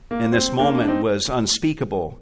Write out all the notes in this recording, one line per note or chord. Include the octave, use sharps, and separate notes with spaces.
A#3
C4
A#3 D4
D4
C4 D#4